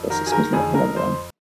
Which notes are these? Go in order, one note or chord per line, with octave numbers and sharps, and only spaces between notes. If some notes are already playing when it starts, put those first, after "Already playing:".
Already playing: F2
D#3 A#4
G#4
D#3 A#4
F2 G#4
F2 A#4
F2 C5